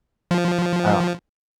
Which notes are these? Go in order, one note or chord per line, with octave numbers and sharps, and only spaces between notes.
F3